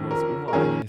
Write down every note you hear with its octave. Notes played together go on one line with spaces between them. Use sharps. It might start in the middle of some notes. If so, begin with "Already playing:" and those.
Already playing: F2 D#3 C#4
A#4
A#4
F2 D#3 C#4 G#4